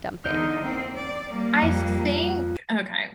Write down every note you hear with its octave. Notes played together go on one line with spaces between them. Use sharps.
E2 D3 D#4 F6 G6 D7
A#3 C4
D5
G3 A#3
F2 C#7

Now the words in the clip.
dumping? I think, okay.